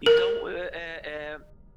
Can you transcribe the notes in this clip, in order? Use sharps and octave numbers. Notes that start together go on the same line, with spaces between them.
A#4